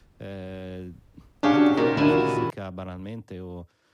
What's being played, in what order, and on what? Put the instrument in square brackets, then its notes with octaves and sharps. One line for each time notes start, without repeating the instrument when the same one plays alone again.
[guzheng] C#3 G4 C#5 [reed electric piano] D4 G#4 F5
[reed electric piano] D4 F#4
[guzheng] A#2 [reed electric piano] D#4 F#4
[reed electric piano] D2 D4 [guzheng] E4 G#5
[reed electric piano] D#3 F4 F#4